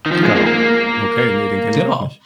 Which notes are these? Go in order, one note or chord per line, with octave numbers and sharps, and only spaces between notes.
D#3
F3
G#3
A#3
A#3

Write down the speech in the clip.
genau. Okay, nee, den kenne ich Der war auch auch nicht.